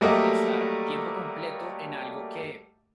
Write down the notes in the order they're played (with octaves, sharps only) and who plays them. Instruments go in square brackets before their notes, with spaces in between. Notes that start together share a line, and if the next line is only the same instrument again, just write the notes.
[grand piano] F#3 G3 A3 A#3 G4 D#5